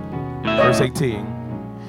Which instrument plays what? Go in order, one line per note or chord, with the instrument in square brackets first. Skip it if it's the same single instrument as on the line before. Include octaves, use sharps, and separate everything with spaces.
[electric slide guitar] A2 E5
[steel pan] C#5 D#5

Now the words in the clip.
Verse 18